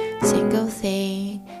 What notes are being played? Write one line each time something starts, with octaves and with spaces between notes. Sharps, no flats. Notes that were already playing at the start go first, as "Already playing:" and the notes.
Already playing: A4
B2 G#3 C#4